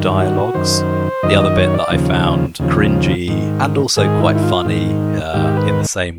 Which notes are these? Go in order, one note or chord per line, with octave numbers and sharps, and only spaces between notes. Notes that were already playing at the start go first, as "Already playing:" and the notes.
Already playing: G2 D#3
F#4
F#2 D#3 C5
F#2 D#3 D#5
D#5
C#5
D5
D#2 C#3 F3
D#2 C#3 F3
G#2 D#3
G#2 D#3 G#4
E4
E4
F4
G#2 D#3
G#2 D#3 G4
B4